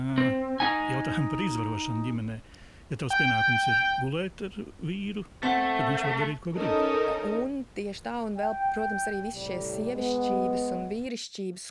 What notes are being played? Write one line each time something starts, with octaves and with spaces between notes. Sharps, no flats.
C4
D#4 G#5
G5
A3 C4 F#5
C#4 D#4 A4 A#4
G5
A2 C3 G3
G#3 B3